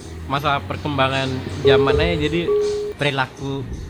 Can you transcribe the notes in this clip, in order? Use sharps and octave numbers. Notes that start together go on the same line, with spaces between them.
G#4
A4
G#4